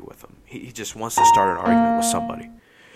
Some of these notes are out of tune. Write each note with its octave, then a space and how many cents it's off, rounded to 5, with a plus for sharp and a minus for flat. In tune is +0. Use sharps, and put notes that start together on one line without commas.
A#5 -10
A#3 -15